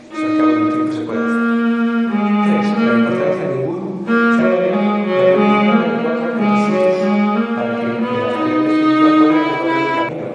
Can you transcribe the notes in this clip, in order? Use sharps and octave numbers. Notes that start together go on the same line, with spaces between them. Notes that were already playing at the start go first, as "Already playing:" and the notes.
D#4
A#3
G#3
A#3
F#3
A#3
F#3
G#3
F#3
G#3
A#3
G#3
F#3
G#3
A#3
B3
D#4
D#4
E4
E4